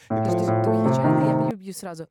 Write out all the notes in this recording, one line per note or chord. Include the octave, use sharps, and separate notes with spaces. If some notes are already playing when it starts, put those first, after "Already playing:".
A2
F3
A2
A3
C3
D#3
C3